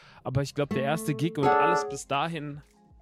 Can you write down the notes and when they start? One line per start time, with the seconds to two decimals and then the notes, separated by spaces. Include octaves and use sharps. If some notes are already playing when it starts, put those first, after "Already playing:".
0.71 A3
1.43 D4 G#4 A4 C#5 F#5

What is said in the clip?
Aber ich glaube, der erste Gig und alles bis dahin